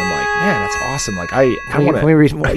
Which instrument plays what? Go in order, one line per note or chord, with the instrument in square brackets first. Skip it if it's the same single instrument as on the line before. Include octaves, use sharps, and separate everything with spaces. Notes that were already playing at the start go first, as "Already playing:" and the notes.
Already playing: [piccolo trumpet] G#4 [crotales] C#6 G#6 B6 E7
[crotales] C#6 G#6 B6 E7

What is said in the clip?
I'm like, man, that's awesome. Like I, I want to.